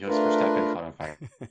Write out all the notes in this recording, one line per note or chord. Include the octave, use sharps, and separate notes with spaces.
A3 D4 F4 A#4 B4